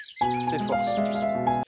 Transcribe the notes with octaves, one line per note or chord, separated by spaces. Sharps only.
B2 G#5
G#5
G#3
F5
D5
G#3 E5
F5
E5
B2
G#5